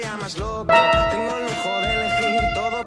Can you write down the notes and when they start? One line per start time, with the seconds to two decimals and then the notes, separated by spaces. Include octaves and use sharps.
0.69 E5 A#5
1.43 F5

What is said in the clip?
llamas loco. Tengo el lujo de elegir todo